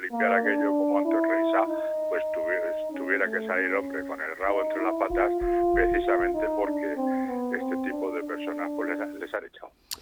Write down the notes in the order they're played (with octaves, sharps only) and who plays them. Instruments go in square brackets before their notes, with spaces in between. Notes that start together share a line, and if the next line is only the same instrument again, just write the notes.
[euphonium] A#3
D4
E4
D#4
C#4
A3
C#4
D#4
E4
F4
F4
F4
D#4
D4
C4
B3
C4
D4
D4